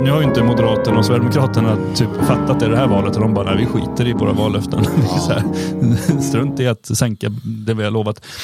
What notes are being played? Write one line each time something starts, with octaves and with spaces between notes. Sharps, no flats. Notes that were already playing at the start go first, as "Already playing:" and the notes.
Already playing: E2 C#3 F3 G#3 B4 C5
D2 C3 E3 G#3 C#5
B4
C5
B4
G#2 D#3 G3 A#4
F#2 D#3 F#3
G#4
D2 D3 G3 A4
D#2 D#3 G3
D2 C3 E3 G#3
E2 C#3 F#3
A4
F#2 D3 F3 G#4
F#2 D#3 F#3
C#2 C#3 E3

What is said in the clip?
Nu har ju inte Moderaterna och Sverigedemokraterna typ fattat det, det här valet och de bara, nej vi skiter i våra vallöften. Här, Strunt i att sänka det vi har lovat.